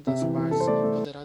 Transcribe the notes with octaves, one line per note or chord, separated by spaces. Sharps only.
C3 E5
E3
E3
E3 A4
C5
A3 D5
A3